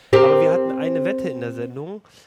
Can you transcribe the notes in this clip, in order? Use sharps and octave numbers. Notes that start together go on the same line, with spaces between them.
C4 G4 A#4